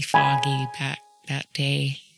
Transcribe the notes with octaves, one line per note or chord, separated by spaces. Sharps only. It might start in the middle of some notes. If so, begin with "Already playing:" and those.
G#5 B5